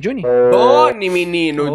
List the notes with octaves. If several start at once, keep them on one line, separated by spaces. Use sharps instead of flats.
B2